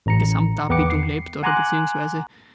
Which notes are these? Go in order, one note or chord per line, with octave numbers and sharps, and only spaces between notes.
A1 A#5 C#7
E2 B3 B4 G5 D6 C#7
C7
F#5 G#5 A#5 C6 D6 F#6